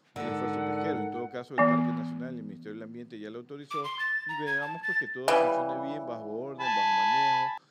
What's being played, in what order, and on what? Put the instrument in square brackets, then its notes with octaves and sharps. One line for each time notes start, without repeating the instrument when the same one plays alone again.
[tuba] G#2 [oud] D3 [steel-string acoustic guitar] A4 A#4 [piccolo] F#5
[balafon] E3 B3
[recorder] D6
C6
A6
A#5
G#6
A5
A6
[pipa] C#3 E3 G3
[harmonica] G#5 A5 B5